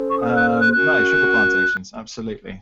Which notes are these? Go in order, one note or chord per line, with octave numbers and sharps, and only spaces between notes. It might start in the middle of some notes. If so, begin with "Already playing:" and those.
Already playing: C#4 A4 C5
C#6
D#6
F6
F#6
F6
F#6
C#4 F#4 A#4 F#6